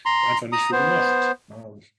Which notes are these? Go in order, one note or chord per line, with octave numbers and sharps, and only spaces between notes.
A#5 C6
A#5 D#6
B3 C5